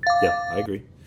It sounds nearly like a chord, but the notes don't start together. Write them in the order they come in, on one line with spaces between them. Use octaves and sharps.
A6 F5 D6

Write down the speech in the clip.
Yeah, I agree.